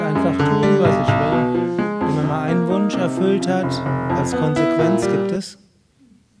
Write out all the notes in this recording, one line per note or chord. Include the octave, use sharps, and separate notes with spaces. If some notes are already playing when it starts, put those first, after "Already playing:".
Already playing: G#3
F#2
D3
G3
B1
B1
B2
F3
G#3
F2
C3
A#3
D#4
C3
F3
C#3
F1
F1
F2
B3
E4
A#2
G3